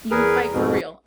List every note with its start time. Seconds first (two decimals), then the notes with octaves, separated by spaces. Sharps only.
0.11 E2 G#4 A#4 B4
0.53 F2 G#2 B2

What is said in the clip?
You fight for real.